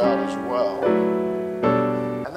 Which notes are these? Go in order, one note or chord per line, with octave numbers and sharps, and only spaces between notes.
G3 C#4 G4
F#3 A3 E4 B4 D5
B2 G3 D4 A4 C#5